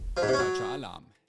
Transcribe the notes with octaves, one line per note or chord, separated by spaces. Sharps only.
F3
G#2
C3
C#4
F#3